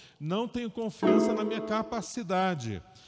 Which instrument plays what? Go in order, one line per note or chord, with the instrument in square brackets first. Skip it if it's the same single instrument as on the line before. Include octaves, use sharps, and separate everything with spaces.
[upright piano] A3 E4 B4 [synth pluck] D#4 F#4 G#4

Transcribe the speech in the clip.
não tenho confiança na minha capacidade.